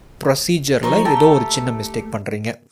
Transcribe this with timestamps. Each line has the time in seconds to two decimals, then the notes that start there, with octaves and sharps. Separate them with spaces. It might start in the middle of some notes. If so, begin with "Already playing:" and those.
0.83 F3 D#4 C5 C#6
1.05 A3 G4 A4 G5 A#5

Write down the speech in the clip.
ப்ரொசீஜரில் ஏதோ ஒரு சின்ன மிஸ்டேக் பண்ணுறீங்க